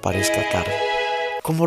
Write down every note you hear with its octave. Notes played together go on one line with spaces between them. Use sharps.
E4 G#4 D#5
G#4 B4 E5 G#5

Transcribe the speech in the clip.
parezca tarde como